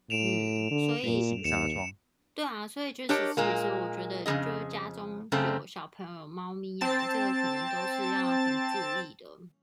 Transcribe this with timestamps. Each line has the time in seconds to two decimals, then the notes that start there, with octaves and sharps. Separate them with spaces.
0.10 A2 D7 E7 F7
0.71 D3
1.04 A#2
1.44 D#2 C#7 E7
3.09 D4 G4 A#4 C#5 D#5 A5
3.37 A#2 G#3 A#3
4.26 F2 C#3 G3 G#4 D#5
5.32 F#2 C#3 A3 C4
6.81 C4 A5 A6